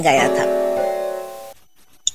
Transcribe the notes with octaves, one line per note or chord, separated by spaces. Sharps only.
F#3 A3 C4 G4 G#4 D5 G#5 D6
C5 C#5 G5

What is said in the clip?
गाया था?